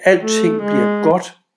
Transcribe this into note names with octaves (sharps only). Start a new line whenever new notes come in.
A3
G#3